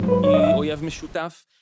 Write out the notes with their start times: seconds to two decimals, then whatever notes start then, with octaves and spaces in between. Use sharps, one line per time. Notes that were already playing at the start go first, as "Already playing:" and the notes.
Already playing: G#2 F#3
0.08 B4
0.24 C#5
0.34 D#5
0.44 E5